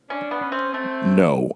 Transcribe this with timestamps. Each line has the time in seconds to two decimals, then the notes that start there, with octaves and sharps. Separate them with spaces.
0.10 C#4 D4
0.31 B3
0.42 C#4
0.52 C4
0.73 A3 C4